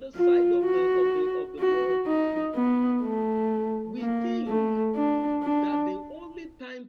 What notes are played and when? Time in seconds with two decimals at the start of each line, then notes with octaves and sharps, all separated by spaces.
0.16 F4
0.64 F#4
1.59 F#4
2.07 D#4
2.55 B3
3.03 A3
3.99 A#3
4.47 A3
4.95 D4
5.43 D4